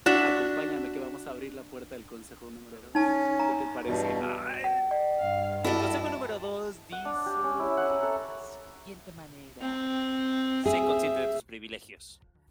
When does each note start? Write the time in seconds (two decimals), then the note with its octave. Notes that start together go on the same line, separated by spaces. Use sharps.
0.06 D4 F#4 E5
2.95 C#4 D#4 A5
3.39 A#5
3.86 E2 G2 B2
5.20 G2 F5
5.64 E4 F#4 G4 A4 D5 D#5 A5
6.92 F#5
7.05 D4
7.26 G4
7.44 C#4
7.59 E4
7.77 F#5
7.90 A#5
8.03 A4
9.61 C4
10.66 G#4 E5